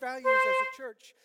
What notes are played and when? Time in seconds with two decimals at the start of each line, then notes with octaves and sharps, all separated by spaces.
0.24 C5